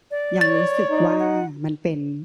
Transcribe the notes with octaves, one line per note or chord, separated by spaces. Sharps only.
D5
C#5 A6
D#4
F#5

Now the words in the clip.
ยังรู้สึกว่ามันเป็น